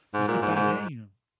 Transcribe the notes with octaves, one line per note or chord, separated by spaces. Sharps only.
G#2
A#2
G#2
G#2